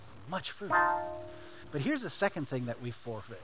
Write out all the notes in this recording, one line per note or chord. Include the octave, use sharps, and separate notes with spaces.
D#4 F4 A5